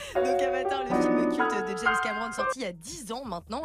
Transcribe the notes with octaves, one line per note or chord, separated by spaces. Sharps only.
F#4 B4 C#5 F5
G4
F3 F#3 B3 D4 D#4
A4 F#5 B5 D#6 F6 G#6
F#5 C6 D#6 F6 G6 C7
C5 D6